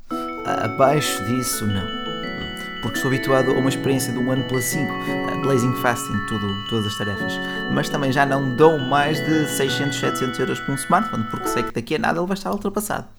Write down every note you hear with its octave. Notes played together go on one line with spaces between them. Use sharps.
B3 E4 E6
C#7
A4
C#4 F#4 E6
C#7
C#4
B3 E4 C#7
A6
C#4 F#4
E6
E6
A3 F#6
B3 F#7
A3
B3 F#7
E3 A3 F#7
F#3 B3 B6
F#7
B6
F#7
C#4
B3 E4 A6
E4 A4 C#7
E4
C#4 F#4 A6
E3
C#3 F#3 A6
B2 E3 C#7
B2 F#7
B2
C#3 A6
C#3 A6
B2 E3 F#7
B6
C#3 F#3 B6
C#6
C#3 F#3 B6
C#6
C#3 E6
B2 B6
C#3 F#7
F#7
A6
F#7
F#7
F#7
F#7
A6
A3
C#3 F#3 A6
A6
A3 A6
B3
E3 A3 A6
F#3 B3 F#7
A6
E3 A3 A6
A6
C#3 F#3 F#6
B2 E3 F#7
C#3 F#3 F#7
B3
E3 A3 B6
B2 E3 F#6
C#3 F#7
B2 F#6
C#3 B6
B3 E4 E6
C#7
E6
E6
A6
E6
E6
E6
F#4
E4 A4 E6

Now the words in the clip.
Abaixo disso, não. Porque estou habituado a uma experiência de um OnePlus 5, eh, blazing fast em tudo, todas as tarefas. Mas também já não dou mais de 600, 700 euros por um smartphone, porque sei que daqui a nada ele vai estar ultrapassado.